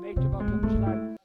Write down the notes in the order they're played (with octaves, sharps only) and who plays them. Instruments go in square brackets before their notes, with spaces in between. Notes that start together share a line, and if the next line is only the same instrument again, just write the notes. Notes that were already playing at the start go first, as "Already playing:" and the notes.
Already playing: [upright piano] F4
[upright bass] C3 [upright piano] C4
[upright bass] A#2
[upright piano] G#3
[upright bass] A2
[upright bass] A2 [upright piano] A3
[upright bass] G#2
[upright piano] E4